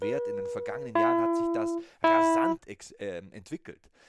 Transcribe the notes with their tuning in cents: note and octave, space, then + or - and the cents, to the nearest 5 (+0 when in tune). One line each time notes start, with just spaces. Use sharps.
B4 -40
E4 +35
E4 -10